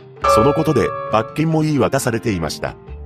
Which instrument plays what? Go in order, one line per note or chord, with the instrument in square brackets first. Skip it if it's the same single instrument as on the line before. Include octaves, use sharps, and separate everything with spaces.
[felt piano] C#5 D6 E6